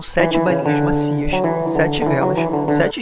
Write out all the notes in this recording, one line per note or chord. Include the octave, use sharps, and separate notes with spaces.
E3
E3
C#3
D3
F#3
E3
D3
D3
E3
F#3
E3
D3
D3